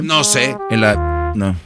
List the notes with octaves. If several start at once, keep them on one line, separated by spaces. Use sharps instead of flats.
G#3
G4
D#2 F4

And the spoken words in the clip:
No sé. En la. No.